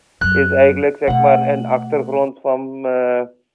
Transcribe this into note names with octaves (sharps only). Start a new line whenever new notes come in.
F#2 F#3 F#6
B2 A3 F#5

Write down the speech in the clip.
is eigenlijk, zeg maar, een achtergrond van uh,